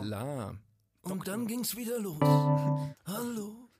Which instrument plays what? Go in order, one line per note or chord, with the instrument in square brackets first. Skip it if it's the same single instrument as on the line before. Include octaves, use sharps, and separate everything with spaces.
[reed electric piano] D3 C4 D5 A5 B5